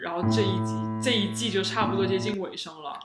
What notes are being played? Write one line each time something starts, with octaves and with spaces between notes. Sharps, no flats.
A2
A#2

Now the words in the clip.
然后这一集这一季就差不多接近尾声了。